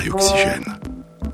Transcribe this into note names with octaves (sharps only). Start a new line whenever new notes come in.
G3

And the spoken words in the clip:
et oxygène.